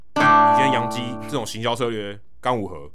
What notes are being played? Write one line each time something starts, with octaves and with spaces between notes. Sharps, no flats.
A2 D4